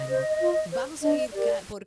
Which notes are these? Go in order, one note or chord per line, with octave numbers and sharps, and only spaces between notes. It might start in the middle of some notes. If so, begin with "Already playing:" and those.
Already playing: D#5
C5
F4
C5
D4 D#5
G4 A#4 D5